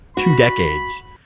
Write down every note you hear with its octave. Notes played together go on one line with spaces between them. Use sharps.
F#4 B5